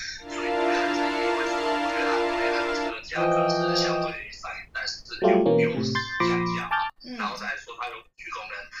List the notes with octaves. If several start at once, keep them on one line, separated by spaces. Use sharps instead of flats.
D4 E4 F4 A#4 F5 A5
E3 F3 D#5 G5
F#3 G3 A3 F4 G4
B2 E3 A#3 C#4
A2 C3
C6 G6 A6
A#2 F3 B5 C6 D6 A#6
G#5 A5 D6 F6 G6 A6